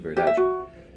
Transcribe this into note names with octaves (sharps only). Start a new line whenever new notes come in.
G4
E5
F#4